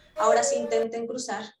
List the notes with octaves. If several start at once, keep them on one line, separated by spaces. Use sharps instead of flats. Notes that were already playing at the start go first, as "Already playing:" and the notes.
D#5
D5
C#5
D5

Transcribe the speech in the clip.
ahora sí intenten cruzar